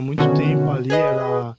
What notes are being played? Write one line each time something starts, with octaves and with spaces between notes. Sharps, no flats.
B2 D3 D#3 C#4 F#4
G#4 B4 D#5